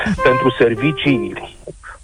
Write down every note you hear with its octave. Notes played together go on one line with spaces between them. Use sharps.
C5
G4
F4